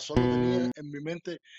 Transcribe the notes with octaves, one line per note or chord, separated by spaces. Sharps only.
B2